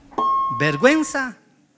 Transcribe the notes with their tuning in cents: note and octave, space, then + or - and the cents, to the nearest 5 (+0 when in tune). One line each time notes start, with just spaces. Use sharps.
C#6 -45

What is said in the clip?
vergüenza